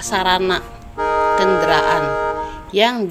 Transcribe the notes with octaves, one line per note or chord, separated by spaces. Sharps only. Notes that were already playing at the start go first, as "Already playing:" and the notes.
A#2 A#3
D#4 G#4 A#4